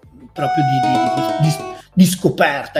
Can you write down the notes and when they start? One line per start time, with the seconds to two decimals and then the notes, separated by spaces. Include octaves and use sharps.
0.38 F#5
0.83 D#4
0.95 E4
1.06 F#4
1.17 E4
1.29 D#4
1.44 G4
1.59 F#4